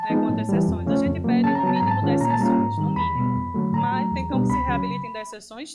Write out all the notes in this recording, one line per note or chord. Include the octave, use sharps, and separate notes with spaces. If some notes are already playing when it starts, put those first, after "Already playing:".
Already playing: A5
F3 G#3 B3 D#4
A2
E3 G3
F2
C#3 F3 A3 C#4
F2
C#3 F#3 A#3
C#3 A5
A#5
F#3 B3 A5
A#5
G#2
A5
D#3 G#3 C#4 F4
A#2 A#5
A5
G3 A#3 C#4 F4 A#5
G#2
D#3 G3
E2 B5
B2 G3 B3
F2
D3 F#3 A3
A2 A#5
F#3 A3
E2
B2 G3 B3 D4
C#2 B5
C#3 F#3